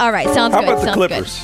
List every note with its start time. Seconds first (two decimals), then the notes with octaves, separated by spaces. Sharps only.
0.25 D4 G#4 C#5 F#5
0.67 G#4 C#5 F#5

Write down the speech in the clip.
all right. Sounds How good. about the sounds Clippers?